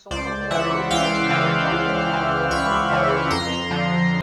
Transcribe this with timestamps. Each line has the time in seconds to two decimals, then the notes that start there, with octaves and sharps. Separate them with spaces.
0.11 C#2 C5 D5
0.51 C#3 E3 E5 F#5
0.91 C#2 F5 G5
1.31 C#3 E3
1.71 C#2
2.11 C#3 E3
2.50 C#2 B5 C#6
2.91 C#3 E3
3.31 F2 A#5 C6
3.71 D3 F3